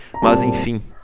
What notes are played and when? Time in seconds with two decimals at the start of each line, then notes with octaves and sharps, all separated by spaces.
0.14 A#5
0.22 A#2 G3 C4 A5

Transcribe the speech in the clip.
mas enfim,